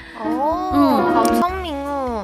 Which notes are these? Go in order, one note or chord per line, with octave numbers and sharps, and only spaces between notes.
D#4
C#4
F4
D#4
C#4
A#3